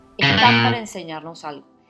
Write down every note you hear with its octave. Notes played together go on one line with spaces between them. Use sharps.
C#3
G2
A3
A#2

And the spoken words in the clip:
están para enseñarnos algo